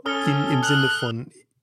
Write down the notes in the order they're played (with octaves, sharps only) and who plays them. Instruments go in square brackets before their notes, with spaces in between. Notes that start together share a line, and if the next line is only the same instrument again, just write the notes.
[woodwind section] C#4 [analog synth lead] A4 [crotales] D#6 F6 G7
[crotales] D#6 F6 [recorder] F#6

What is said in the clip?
im, im Sinne von